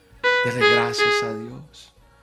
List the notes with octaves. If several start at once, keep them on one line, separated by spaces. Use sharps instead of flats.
B4
G#4
G#4